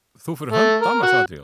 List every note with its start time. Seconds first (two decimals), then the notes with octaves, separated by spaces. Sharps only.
0.52 A3
0.82 A#4
1.03 F#4